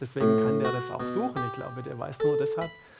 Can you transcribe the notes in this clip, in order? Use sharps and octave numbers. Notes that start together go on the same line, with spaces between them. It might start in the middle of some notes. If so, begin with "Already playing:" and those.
A2
F#4
B2
G4
A4
B5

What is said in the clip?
Deswegen kann der das auch suchen. Ich glaube, der weiß nur deshalb,